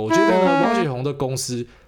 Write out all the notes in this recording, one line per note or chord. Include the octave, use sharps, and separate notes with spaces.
E4
F#3
C#4
A#3